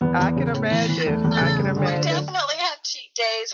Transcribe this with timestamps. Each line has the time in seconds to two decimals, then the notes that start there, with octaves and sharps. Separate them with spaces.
0.01 E2 B3
0.20 E2
0.36 C#3
0.54 A2
0.71 E3
0.89 E3
1.07 E2 A3
1.24 E2
1.41 C#3
1.58 G2
1.76 D3
1.94 D3